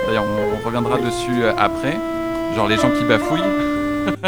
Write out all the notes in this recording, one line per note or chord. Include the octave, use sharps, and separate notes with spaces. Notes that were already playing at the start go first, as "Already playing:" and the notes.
Already playing: C5
G#4
A4
A4
G#4
F4
E4
E4
D4
F4
E4
D4